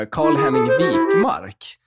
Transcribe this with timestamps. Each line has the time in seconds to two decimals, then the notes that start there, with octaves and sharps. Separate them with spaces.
0.21 E4
0.35 G#4
0.52 A4
0.67 C5
0.79 F#4
0.92 E4
1.06 G4